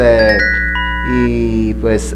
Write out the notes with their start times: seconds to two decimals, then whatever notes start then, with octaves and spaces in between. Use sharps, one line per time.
0.19 G#6
0.29 A#6
0.39 F#6 B6
0.75 B5
1.10 B5